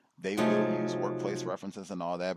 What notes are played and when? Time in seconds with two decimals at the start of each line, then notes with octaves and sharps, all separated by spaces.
0.37 C3 F3 F#3 A3 D#4 G#4